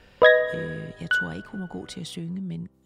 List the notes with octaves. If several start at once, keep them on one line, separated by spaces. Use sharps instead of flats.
B4 D#5 G#6 A#6
F#6